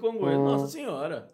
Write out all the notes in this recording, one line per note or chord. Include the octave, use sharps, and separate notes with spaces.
C#3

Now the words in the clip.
Congonhas. Nossa senhora.